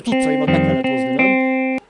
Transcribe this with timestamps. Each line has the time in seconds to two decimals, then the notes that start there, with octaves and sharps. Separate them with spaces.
0.12 C4
0.47 F2 D#3 G3 C4
0.84 C4
1.19 C4